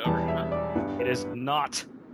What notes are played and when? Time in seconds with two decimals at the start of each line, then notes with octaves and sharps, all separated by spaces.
0.04 E1 E2 E3 G3 B3 A5
0.28 E5
0.52 D5
0.75 G2 G3 B3 B4
0.99 B4